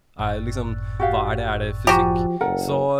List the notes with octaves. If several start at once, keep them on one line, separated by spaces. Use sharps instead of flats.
G1 F#2 A2
F#4 G4 F5
F3 F#4 G4 G#5 A#5
F#1 A4 A#4 F#5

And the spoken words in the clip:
Er liksom, hva er det? Er det fysikk? Så